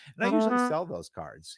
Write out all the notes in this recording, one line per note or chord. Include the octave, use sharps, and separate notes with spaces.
G3
A3
B3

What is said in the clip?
And I usually sell those cards.